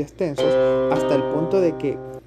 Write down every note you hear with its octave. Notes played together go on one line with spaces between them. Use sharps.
C3 B5 C6
D#4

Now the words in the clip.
extensos, hasta el punto de que